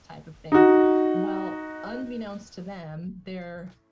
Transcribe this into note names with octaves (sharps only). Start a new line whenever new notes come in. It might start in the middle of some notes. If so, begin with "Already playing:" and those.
D#4 F#4